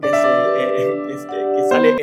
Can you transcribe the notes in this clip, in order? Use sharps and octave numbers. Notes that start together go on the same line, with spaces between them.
D4 D5
E5
D5
G4 B4
D4
G4 D5 F#5
B3 C5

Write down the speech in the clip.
que, se, eh, eh, que, sale